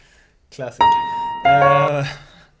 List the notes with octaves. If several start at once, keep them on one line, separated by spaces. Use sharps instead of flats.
A#5
F5
C#5